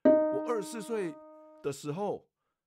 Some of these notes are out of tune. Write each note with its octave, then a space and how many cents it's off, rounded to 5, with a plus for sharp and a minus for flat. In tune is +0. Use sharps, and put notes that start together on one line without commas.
D#4 -10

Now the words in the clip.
我二十四岁的时候，